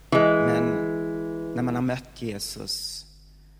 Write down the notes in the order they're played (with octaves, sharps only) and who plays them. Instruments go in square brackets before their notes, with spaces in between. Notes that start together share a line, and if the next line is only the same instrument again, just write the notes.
[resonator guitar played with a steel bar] E3 G#3